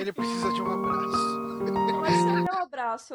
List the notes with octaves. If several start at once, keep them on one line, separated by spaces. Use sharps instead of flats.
A#3 C6
C6
G3 C#6
C#6
D#6
A#3 D#6
G3
A#5
F3 A#5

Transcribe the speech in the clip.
Ele precisa de um abraço. Pode ser o meu abraço.